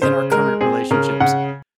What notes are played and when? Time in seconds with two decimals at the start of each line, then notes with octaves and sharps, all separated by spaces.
0.02 C#3 C5
0.32 G#3 A#4
0.61 C4 G#4
0.91 C#3 A#4
1.20 C#3 F#5